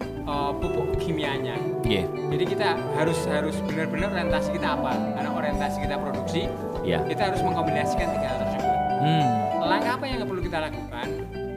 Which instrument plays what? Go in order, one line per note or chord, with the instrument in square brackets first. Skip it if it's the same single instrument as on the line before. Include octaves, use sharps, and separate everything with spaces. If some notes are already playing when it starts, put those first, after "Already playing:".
[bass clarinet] C3 [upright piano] D4
[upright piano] E4
F#4
[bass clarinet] D3
[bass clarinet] C3 [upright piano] G4
[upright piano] A4
G4
[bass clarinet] D3 [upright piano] F#4
[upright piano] E4
F#4
[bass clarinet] D3
[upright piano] G4
[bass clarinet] D3 [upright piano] F#4
[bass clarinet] C3
[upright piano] E4
G4
[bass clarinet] C3
[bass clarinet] D3 [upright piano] A4
[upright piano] B4
[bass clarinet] E3 [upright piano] A4
[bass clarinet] F#3
G3
[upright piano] C5
D5
[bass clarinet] D4
[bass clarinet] C4 [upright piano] E5
[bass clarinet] B3
A3
[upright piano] F#5
[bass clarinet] G3 [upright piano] G5
[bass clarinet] A3
[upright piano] F#5
[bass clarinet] B3
[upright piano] G5
[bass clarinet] G3
[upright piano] F#5
G5
D5
E5
[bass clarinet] E3 [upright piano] B4
[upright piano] G4
B4
A4
B4
[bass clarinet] B2
[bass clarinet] C3 [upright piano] F#5
[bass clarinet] B2
[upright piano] F#5
[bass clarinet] A2
[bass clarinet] D3 [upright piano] F#5
[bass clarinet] E3
[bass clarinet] A3 [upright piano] E5
[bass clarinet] B3
[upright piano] D5
[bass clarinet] G3
[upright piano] E5
[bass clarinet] E3
A3
[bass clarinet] G3 [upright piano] G5
[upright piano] G5
F#5
F#5
G5
F#5
E5
[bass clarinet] E4
[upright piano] E5
[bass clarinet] D4 [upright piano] D5